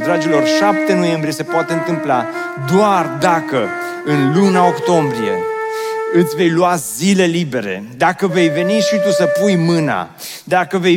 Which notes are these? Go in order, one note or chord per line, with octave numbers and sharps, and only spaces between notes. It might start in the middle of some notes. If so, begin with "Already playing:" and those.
Already playing: D#4
F4
E4
D#4
E4
F4
F4
E4
D#4
F#4
F4
F#4
G#4
A4
G#4
A#4
A#4
A4
C#5
D5